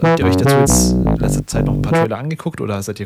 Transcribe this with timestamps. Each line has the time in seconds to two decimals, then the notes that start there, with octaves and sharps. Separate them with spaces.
0.03 E3
0.21 F#2
0.44 C#3
0.67 B1
1.03 A1
1.20 G1
1.53 G1
1.91 E3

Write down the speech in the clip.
Habt ihr euch dazu jetzt letzte Zeit noch ein paar Trailer angeguckt oder seid ihr